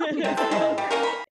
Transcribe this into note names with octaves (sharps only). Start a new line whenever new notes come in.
C3
C4 E4 A4
G#3 E4
G3
A#3 C#4 A#4
B5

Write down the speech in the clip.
so great.